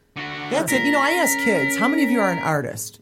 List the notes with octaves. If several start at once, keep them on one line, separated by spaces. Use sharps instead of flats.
D3 F#4
A#2 A#4 B6
C#4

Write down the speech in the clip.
That's it. You know, I ask kids, how many of you are an artist?